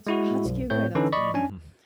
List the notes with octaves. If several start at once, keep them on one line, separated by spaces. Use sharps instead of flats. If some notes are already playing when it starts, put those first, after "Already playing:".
G#3 E4 F#4
B1
A2 A3 C4 C#5 G6
D3 E3 C#4 D#4 A4 B4
D5 D#5 B5 C#6
C#4 D4 G#5